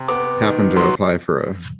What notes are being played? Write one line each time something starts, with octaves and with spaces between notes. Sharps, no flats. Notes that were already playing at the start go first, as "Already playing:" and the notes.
Already playing: C3
B3 D6
D#3
F#3 C6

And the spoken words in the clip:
happened to apply for a